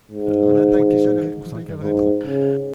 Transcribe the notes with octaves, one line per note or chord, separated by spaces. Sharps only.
G#2
G#2
C#3